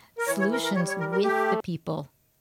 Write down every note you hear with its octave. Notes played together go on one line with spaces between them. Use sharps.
A#4
E3 C#5
C#5
A#4
A#4
G3 C#5
C#5
A#4
A#4
A3 G4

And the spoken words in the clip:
solutions with the people